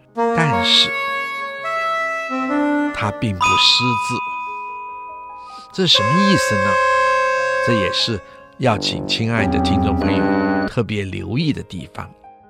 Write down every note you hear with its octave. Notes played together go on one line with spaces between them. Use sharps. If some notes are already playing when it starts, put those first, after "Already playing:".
A#3
C#5
E5
C4
D4
B5 D#6 D#7
C5 C#5
G1
B1 E2 C#3 F#3 C4 G4
G2 G#3 F#6